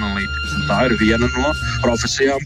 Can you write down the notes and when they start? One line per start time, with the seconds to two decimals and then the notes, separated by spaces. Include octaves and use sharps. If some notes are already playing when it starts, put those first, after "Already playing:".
Already playing: D2 F6
0.15 D2
0.51 D3
0.88 D2
1.25 C2
1.62 A#2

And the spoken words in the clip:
analītiķis. Tā ir viena no profesijām,